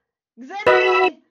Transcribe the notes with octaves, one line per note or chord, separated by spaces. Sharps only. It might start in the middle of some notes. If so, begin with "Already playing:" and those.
F#4 B4 D#5 B5 E6